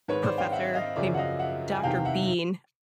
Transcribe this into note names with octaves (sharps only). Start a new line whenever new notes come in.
G#2 D#3 B4 C#5
C5 D5
F5 G5
E5 F#5
D#5 F5
F#2 C#3 F3 D5 E5
F#5
D#5 F5
E5 F#5
G#5
E2 C3 D#3 F5 G5
E5 F#5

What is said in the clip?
professor named Dr. Bean